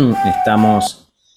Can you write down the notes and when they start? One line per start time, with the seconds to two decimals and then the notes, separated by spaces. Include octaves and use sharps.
0.13 G5
0.35 F#5
0.56 F#5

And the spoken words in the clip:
estamos